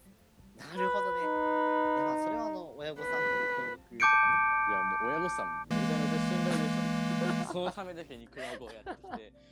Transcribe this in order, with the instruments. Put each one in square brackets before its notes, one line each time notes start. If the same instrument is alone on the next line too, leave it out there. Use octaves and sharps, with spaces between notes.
[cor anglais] B4
[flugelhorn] D#4
[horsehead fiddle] B4
[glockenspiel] A5 D6 G6 C#7 D7
[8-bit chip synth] E3 G#3 A#3